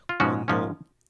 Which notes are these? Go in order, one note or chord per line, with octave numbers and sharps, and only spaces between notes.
F4
G#2 F3 G#3 C#4 F#4
G#2 F3 G#3 C#4